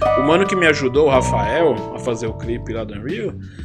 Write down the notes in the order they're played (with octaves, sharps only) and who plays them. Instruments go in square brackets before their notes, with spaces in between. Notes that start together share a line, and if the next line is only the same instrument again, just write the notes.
[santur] D5 B5 [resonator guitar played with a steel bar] D#5 F#5
[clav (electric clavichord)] B1 [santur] A#5
[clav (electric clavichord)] E4 A4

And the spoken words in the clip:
O mano que me ajudou, o Rafael, a fazer o clipe lá do Unreal,